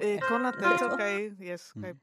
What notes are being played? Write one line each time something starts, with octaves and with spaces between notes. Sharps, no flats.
C5 F6 A#6
F4 F6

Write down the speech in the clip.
E, eh, conatezo, kai, yes, kai mm.